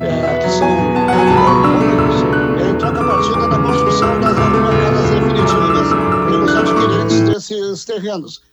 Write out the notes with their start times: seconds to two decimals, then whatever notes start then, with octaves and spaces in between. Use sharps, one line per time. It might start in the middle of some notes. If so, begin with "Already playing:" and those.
Already playing: E2 E5
0.10 B2
0.23 E5
0.27 B3 F#5
0.44 F#3
0.61 E2 G#5
0.78 B2
0.95 B3 A5
1.08 F#3 F#5
1.18 G#5
1.27 C#2 A5
1.37 B5
1.47 B2 C#6
1.63 D4 E6
1.81 A3
1.98 C#2 E6
2.15 B2
2.32 D4 F#6
2.49 A3
2.66 E2
2.83 C#3 E6
2.95 E6
3.01 B3 D6
3.10 C#6
3.18 G#3 D6
3.34 E2 D6
3.51 C#3
3.69 B3 D6
3.86 G#3
4.02 C#2 E6
4.19 B2
4.26 E6
4.37 C#2 D6
4.53 A3
4.71 C#2
4.89 B2
5.05 C#2
5.22 A3
5.39 F#2 D6
5.50 E6
5.57 E3 D6
5.70 D4 E6
5.80 D6
5.90 A3 E6
6.01 D6
6.07 F#2 E6
6.22 E3 D6
6.42 D4
6.48 F#6
6.57 A3 E6
6.66 D6
6.76 A2 C#6
6.92 E3
7.10 A2